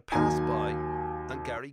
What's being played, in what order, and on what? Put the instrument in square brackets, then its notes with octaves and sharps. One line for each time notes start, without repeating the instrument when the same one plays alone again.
[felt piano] D#2 D#3 F#3 A#3 D#4 G#5